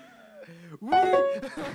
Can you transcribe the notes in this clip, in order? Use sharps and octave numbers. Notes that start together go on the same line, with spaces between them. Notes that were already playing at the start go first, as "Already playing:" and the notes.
F#5
F#4
C#5